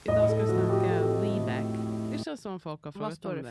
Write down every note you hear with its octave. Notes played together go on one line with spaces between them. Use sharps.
A2 D#5
A4
F3 F#4
G4
C4 A4
A3